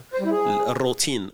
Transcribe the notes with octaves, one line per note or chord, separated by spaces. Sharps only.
C5
G3
E4
G#4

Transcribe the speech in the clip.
الروتين.